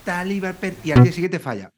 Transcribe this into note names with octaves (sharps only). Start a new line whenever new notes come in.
B2